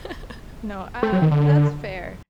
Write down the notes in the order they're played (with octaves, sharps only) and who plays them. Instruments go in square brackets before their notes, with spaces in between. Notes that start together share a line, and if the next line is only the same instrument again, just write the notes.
[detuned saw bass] A3
F#3
D#3
D3